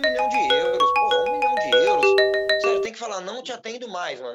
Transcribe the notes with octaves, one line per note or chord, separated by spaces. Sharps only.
D#5
G#5
G#5
B4
B4
C#6
G#5
B4
G#5
G#5
D#5
B4
G#5
G4
D#5
D#5
D#5
G4